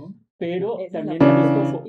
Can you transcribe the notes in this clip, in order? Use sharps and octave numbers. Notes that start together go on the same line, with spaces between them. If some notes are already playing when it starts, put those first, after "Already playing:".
C#3 E3 D4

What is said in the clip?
pero también he visto